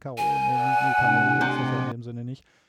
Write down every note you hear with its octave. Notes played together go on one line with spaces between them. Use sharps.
A#4 G#5 G6
D5 F#5 E6
A2 C3 D4
C3 G4 D#5 G5